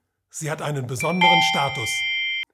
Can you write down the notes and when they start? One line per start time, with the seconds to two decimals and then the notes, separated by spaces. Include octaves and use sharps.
1.00 D7
1.21 G5 A5 C7 D7 G7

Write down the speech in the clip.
sie hat einen besonderen Status.